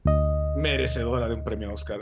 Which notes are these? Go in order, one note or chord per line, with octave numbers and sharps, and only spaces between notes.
D2 D#5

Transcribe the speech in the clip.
merecedora de un premio Oscar.